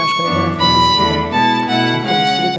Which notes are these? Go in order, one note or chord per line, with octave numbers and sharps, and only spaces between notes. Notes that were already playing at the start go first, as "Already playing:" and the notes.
Already playing: C#6
F#2 E3 B3 D4
E2 B2 F#3 B5
E2 D3 A3 D4
B2 G#3 B3 E4 A5
B2 A3 E4 F#5
C#3 G#3 C#4 F#5